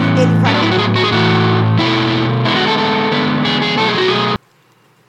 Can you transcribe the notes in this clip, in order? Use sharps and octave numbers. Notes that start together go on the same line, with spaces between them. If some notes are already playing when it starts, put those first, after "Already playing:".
Already playing: A2 E3 B3 C#4
A2 F#3 B3 C#4
D4
E4
F#4
G#4
F#4
G#4
A2 E3 A3 F#4
B2 A3 E4
D3 G#3 B3 E4
F#4
A4
A4
D3 G#3 B3
G#4
G#4
B2 F#3 A3 A4
G#4
F#4
G#4